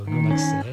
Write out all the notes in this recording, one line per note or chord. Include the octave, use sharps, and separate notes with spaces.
D#3
C#4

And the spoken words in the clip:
mon accès,